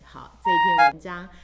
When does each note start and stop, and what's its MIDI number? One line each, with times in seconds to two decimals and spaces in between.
0.45 0.77 82
0.78 0.87 77
0.78 0.87 80